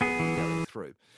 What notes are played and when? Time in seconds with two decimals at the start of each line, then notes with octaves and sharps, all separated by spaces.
0.01 B3 G#4
0.19 E3
0.38 E3